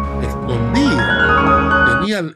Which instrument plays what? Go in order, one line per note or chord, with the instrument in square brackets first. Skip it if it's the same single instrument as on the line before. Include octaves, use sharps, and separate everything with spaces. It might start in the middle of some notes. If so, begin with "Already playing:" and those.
Already playing: [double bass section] C#2 C#3 G#3 [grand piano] C#6
[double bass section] C2 A#2 F#3 A#3
[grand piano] A#5
F6
G#6
[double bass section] D#2 D#3 G#3 C#4 [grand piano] F#6
[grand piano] F6
D#6
C#6
D#6
F#6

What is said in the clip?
escondida. Tenía